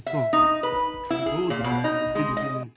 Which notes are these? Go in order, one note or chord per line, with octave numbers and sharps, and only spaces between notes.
E5
D#4
B4
E4
G#4
A#2
B2
D#4
G#3
D#5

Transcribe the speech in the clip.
song. But though the, the video didn't have